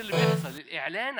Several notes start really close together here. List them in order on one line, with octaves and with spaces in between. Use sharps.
E3 D3 A3